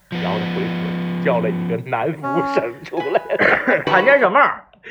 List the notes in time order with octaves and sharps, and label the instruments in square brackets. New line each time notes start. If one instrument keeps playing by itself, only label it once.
[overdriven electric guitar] F3 B3
[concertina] C#4
[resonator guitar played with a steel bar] B4 G#5
D#3 G3 F#4 G4 B4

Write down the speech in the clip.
然后他回头叫了一个男服务生出来，罕见小帽儿，